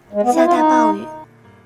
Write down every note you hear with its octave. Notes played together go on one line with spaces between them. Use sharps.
G#3
B3
E4
F4
D#4